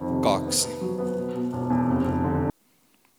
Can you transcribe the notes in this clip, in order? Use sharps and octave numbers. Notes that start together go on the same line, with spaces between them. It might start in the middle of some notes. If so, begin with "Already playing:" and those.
Already playing: F2 D#3
C3
C3
B3
B3
F#3
B3
B2
B2
E1
E2
F1
F1
D3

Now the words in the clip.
kaksi.